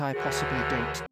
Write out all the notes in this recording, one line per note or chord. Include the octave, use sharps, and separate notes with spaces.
D2 D3 E3 F#4 G#4 A#4 C#5